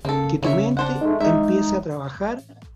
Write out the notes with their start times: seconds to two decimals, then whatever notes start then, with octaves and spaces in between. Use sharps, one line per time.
0.05 C#3 A#3 A4
0.43 C#3 A#3 C#5 E5
0.77 D4 C5 F#5
1.01 G#3 A3 D#4
1.20 G#3 D#4 E5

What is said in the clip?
que tu mente empiece a trabajar